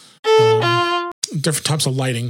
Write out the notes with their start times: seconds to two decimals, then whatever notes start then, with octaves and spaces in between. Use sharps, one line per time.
0.23 A4
0.62 F4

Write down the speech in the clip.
um, different types of lighting.